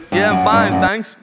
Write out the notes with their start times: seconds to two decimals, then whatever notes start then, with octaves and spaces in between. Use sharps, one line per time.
0.12 G2
0.31 F#2
0.53 G2
0.71 F#2